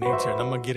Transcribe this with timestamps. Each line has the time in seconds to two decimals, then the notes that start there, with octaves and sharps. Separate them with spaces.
0.02 F#4
0.06 B4
0.09 C5
0.13 E5